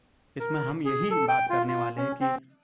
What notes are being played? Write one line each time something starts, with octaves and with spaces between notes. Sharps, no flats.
A#4
G#4
A4
G5
F4
F4
C#4
C4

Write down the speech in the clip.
इसमें हम यही बात करने वाले हैं कि